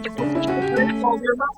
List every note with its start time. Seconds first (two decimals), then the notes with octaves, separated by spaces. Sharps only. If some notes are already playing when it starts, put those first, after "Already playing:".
Already playing: A3
0.18 C#3 D4
0.35 E4
0.47 C#4 F#4
0.62 G4
0.76 A3 A4